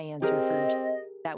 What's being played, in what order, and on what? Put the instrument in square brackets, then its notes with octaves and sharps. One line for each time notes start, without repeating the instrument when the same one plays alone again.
[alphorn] C4 [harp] G4 G#4 A#4 [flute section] D#5